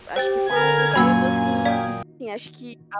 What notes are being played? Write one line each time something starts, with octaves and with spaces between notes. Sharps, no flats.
G4 C5 G5 A6
D3 A#4 B4 G#5 G#6
F#2 A#2 A#3 G#5 B5 E6
A#4 D5 F5 G5 D#6